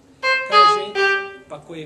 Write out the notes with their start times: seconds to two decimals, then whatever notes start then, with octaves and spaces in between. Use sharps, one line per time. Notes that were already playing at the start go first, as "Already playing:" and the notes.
0.23 C5
0.52 G#4
0.96 G4